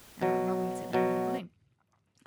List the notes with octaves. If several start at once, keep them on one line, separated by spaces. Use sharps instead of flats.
B2 F#3
B2 F#3